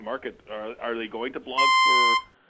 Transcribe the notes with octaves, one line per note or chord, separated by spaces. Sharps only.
C6